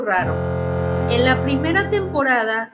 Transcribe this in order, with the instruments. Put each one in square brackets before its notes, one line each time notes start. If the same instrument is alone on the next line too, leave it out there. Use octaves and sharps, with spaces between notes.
[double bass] F2 C3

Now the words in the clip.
raro. En la primera temporada